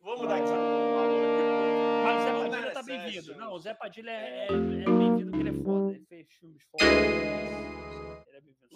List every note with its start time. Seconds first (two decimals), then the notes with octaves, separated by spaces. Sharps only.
0.19 D#3 A#3 D4
4.49 F2 A3 G4
4.86 F#3 A#3 D#4 F#4
5.33 C#2 D#4
5.65 G3
6.78 D2 E3 G#3 D#5 C7 D#7